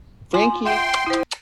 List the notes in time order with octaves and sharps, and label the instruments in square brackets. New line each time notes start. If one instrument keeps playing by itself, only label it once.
[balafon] F4 G#5 C6
[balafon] E5 F#5 [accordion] G5 C6
[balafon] E4 C5